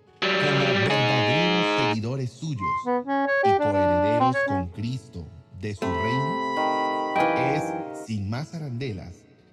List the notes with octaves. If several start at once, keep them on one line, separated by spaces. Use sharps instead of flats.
F#3 G3
D#4 G#4
C6
B3
C#4
C#5
G4
D4
D4
C4
C#5
C#4
C3 A3 B5
D#3
F#2 E3 D#5 F5 G5 G#5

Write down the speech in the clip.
como verdaderos seguidores suyos, y coherederos con Cristo de su reino, es, sin más arandelas,